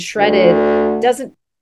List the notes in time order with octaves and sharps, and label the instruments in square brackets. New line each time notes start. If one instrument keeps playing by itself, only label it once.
[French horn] D2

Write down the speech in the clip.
shredded doesn't